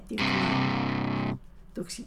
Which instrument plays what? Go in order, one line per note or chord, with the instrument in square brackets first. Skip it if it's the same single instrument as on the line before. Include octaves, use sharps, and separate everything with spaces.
[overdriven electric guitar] G2 C3